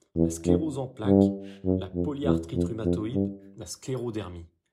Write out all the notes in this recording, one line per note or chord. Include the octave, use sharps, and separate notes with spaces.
E2
F2
G2
F#2
F2
E2
F2
F2
G2